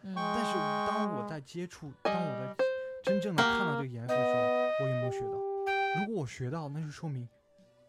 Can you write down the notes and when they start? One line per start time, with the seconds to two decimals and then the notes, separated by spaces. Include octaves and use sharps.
0.16 G#3 G5 C#6
2.05 G3 D#5 G#5
2.59 C5
3.07 C5
3.38 A#3 F#4 G4 F5
4.09 B3 D#5
5.03 G4
5.66 G5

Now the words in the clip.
嗯，但是当我在接触，当我在真正的看到这个颜色的时候，我有没有学到？如果我学到，那就说明